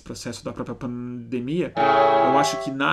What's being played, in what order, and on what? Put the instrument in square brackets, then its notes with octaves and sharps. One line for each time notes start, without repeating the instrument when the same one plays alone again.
[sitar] A2 C#3 [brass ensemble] G4 C#5 E5 [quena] G#5